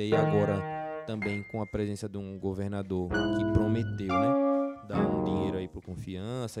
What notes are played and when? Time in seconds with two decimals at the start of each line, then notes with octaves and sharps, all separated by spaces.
0.12 D#3
1.22 C7
3.10 B1 G#2 E4 F#6
4.09 C#4 F5 D6
4.93 D#2 C#3 F#3 G#3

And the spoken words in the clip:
e agora também com a presença de um governador que prometeu, né, dar um dinheiro aí pro Confiança,